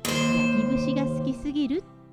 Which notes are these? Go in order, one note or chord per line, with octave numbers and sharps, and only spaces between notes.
D#2 C5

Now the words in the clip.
「ヤギ節が好きすぎる」